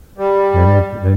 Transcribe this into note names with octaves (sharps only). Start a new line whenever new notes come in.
G3